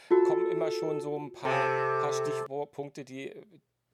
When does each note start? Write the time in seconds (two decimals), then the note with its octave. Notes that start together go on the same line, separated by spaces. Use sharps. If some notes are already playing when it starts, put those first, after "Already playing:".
0.11 F4 F#4 A4
1.45 C3 A4